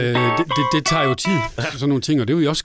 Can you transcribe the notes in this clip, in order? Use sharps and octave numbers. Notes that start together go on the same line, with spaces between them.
D#4 G4 A4 C#5
C5 B5 C#6
F#4 E5 D6
E4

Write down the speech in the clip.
Øh, det, det, det tager jo tid, sådan nogle ting, og det er vi også